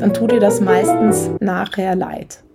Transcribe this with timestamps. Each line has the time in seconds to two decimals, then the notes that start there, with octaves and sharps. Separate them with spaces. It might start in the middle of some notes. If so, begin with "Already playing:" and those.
Already playing: A#2 F3
0.09 C#5
0.29 B4
0.48 B2 G3 A#4
0.69 A4
0.82 E4
0.88 F4
1.07 G2 E3 G3 F#4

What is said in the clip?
dann tut dir das meistens nachher leid.